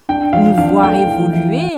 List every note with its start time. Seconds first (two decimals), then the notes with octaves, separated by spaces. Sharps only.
0.09 D4 G5
0.33 F3 F5
0.58 D4 F5
0.83 A3 G5
1.08 E3
1.33 E4